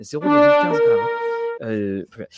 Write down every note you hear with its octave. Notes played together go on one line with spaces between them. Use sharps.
D4
A#4